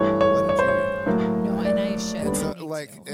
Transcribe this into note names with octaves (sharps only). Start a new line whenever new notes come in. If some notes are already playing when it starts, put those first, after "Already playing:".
Already playing: G2 E3 A3 C#5
C#5
C#5
C5
C#5
A2 F#3 A#3
D5
D#2 D3 G3 B3